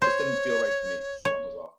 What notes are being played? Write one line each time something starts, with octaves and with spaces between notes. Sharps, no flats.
C5 C#5
C#5